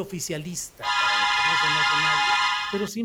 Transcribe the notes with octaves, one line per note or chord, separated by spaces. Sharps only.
G#5 B5 C6 D#6 F6 A6